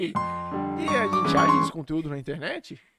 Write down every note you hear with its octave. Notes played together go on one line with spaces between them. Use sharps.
F2 C6
D3 G3
G2 C#6
D6
E3 G#3 C#4
C#6
C6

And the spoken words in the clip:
e a gente acha esse conteúdo na internet?